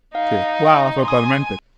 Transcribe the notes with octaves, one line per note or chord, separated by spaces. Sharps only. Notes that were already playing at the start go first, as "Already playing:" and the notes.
D#4 F5
G#5 C6 D#6